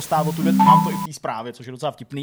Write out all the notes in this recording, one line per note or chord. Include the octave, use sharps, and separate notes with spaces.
E3
G3 C4
A5
E3 B5